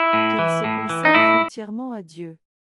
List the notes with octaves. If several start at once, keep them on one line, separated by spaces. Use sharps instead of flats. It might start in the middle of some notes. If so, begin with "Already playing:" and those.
Already playing: E4
A2
E3
A2
E3
D#4
A2 E4